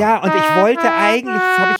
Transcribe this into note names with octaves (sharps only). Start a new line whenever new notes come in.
D#4
E4
F#4